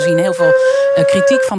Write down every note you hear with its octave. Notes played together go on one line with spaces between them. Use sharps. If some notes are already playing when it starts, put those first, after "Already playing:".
Already playing: C5
C5
C5
C#5
C5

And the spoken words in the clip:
zien heel veel uh, kritiek van